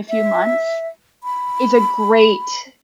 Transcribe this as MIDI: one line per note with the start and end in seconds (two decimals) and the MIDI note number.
0.09 0.88 76
1.24 2.60 83